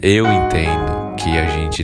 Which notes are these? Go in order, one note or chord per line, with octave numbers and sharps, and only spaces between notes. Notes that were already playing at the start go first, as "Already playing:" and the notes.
G#2 F#4 F#5
F#3
G#4 G#5
G#2
F#3
G#5
D#3 F#5
G#4 G#5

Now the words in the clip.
eu entendo que a gente